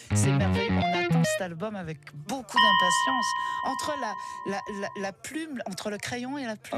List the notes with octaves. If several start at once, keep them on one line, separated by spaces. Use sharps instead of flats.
G#2
C#3
F#2
A#4
F#2
F5
F4
E3
D#5
B5 C6 A#6 F#7 G7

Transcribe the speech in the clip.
C'est merveilleux. On attend cet album avec beaucoup d'impatience. Entre la, la, la, la plume, entre le crayon et la plume.